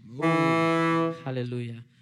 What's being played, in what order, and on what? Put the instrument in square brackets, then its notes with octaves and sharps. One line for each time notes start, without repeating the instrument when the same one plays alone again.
[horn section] E3